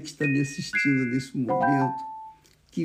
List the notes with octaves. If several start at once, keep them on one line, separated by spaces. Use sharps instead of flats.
A#6 D#7
F#6 G#6 C7 D7 E7
C5 F#5 B5
F5 G5 B5 G6
A5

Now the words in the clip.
que está me assistindo nesse momento, que